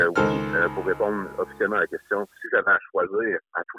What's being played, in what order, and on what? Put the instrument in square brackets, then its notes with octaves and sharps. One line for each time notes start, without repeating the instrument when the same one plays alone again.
[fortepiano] C#2 D#3 A4 C5 F6